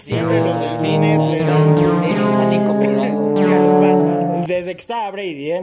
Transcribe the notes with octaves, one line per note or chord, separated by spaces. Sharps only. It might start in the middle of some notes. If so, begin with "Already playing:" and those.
A#2 E3
D#3
E3
D3 D#3
F3
C3 G#3
C#3
D3
G3
F#3
E3
F3